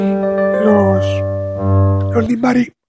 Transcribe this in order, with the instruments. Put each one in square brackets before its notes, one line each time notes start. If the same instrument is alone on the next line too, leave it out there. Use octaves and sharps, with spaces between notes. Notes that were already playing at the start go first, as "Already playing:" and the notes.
Already playing: [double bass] G3 [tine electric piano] A4
[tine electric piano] D5
D5
C5
[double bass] G2 [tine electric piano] D5
[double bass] G2